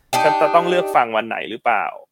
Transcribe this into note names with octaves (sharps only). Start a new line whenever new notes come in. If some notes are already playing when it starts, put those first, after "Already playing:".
D4 D#4 G4